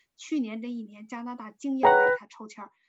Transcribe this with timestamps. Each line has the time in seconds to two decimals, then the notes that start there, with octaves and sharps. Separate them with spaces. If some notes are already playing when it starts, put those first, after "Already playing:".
1.83 G#4 B4 C#5 F#5 G5 A#5